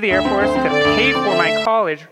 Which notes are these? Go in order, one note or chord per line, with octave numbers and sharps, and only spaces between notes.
D2 E5
C4
D2 C5
C4
D3 D5
D2
D3
C4
D3 E5
A3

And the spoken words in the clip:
the Air Force to pay for my college